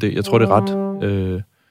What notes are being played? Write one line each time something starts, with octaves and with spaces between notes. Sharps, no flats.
G3